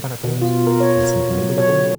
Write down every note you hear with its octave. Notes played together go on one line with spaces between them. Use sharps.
B2
F4
A#4
C#5
F#3
C#5